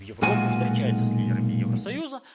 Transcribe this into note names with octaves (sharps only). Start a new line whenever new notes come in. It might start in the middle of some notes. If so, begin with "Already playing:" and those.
B1 A#2 G#3 F4 F#4 G#5